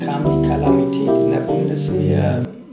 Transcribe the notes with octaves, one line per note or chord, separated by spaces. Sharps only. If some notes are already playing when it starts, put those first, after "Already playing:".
Already playing: E3 G3 B3 D4
D2 D3 G3 B3 E4
C#3 F#3 C#4 G4 B4
B2 A#3 E4 G4
D3 G3 A#3
G2 D3 F#3
B2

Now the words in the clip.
kam die Kalamität in der Bundeswehr